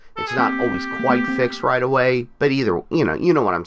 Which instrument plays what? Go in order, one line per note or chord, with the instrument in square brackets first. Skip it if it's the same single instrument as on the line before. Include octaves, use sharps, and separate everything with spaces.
[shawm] A4
G#4
[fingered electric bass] A#3 C4 [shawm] G4
[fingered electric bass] A#3
A3 B3
A#3 C4